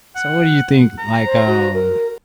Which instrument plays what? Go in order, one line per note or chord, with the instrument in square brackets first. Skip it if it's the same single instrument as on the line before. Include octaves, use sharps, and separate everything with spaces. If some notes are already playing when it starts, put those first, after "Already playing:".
[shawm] F#5
A#5
[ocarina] C5
F#4
A#4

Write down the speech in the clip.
So what do you think? Like, um,